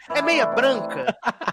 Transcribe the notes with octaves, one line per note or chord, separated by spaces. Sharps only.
E3 E4
D4
A3 E4
C3
E3